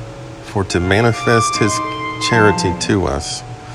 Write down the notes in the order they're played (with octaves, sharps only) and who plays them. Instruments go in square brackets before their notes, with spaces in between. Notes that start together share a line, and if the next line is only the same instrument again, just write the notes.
[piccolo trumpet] F5
D6
[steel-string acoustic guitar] D#4 [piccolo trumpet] C6
[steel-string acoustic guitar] E2 F3 A5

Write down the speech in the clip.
for to manifest his charity to us